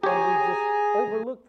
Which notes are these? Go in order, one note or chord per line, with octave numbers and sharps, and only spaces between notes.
G4 G#4 C#5 G#5 A#5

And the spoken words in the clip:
and we just overlook